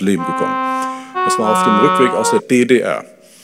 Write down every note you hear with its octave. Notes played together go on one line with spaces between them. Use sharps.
C4
F#4
F#3
A#4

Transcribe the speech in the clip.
Leben gekommen. Das war auf dem Rückweg aus der DDR.